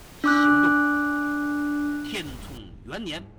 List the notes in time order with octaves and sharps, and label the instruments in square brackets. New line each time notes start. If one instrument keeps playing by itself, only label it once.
[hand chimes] D4 D6 F#6